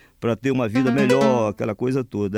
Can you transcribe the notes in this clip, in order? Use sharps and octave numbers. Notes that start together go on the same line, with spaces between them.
C4
A#3
G#3
B4
A3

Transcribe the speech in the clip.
para ter uma vida melhor, aquela coisa toda.